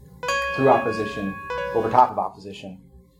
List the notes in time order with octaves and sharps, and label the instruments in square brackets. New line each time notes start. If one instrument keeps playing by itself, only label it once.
[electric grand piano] B4
[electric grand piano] C#5 [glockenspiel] C#6 G#6 D#7
[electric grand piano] C#5
B4
C#5